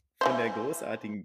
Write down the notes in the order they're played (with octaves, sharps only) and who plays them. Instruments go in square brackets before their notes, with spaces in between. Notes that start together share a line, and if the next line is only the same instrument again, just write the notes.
[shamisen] E3 G3 C5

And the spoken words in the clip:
von der großartigen